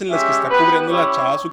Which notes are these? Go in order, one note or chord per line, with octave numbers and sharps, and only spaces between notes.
G#3 C#4 G4 E5
B3 G4 B4
G3 C#4 E4 G4 C#5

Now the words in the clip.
en las que está cubriendo la chava su